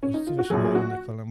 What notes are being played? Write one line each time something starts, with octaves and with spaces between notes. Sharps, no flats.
C#4
D#4
F4
F#4
A#1 A#2 F#3 G#4
G#4
F#4